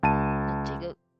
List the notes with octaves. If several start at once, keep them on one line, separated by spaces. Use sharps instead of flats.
C#2 A5 D#7